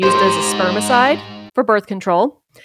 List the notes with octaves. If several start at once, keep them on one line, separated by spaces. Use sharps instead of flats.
G#2 G4 C5